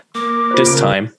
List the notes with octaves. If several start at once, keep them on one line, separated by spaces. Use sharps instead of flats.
A#3 D6
F4 C5
C#3 A#4 D7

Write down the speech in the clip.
this time.